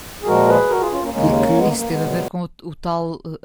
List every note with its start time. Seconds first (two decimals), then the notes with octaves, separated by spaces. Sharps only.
0.23 G#4
0.27 A#2 F3 G#3 F#4 A#4
0.48 G#4 B4
0.70 F#4 A#4
0.80 F4 G#4
0.91 C#4 F4
1.02 A#3 C#4
1.13 D#2 C#3 G#3 A#3 C#4
1.56 G#3 B3
1.67 A#3
1.77 A#3
1.89 G#3 B3
2.00 A#2 F#3